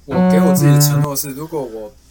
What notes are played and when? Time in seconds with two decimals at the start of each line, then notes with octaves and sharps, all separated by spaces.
0.11 F#3
0.61 D3